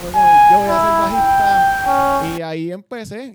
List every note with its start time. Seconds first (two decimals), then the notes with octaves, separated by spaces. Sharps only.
0.15 G#5
0.68 E4
1.12 G5
1.87 C#4